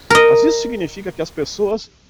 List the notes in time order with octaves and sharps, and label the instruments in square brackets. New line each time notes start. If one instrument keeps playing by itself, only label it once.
[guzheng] A#4 D#5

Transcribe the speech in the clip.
Mas isso significa que as pessoas